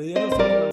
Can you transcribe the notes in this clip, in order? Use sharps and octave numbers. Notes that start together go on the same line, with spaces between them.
C4 C5 D#5
C5
G3 A#4 D5